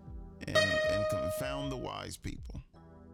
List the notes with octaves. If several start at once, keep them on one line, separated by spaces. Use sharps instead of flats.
D#5